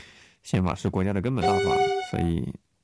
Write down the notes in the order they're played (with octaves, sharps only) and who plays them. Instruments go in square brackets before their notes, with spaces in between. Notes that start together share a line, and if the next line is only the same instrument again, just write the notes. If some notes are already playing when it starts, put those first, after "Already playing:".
[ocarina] G4 [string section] F#5